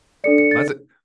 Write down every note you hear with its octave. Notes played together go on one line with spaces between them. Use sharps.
D4 A4 D5 C#7
C#7
A6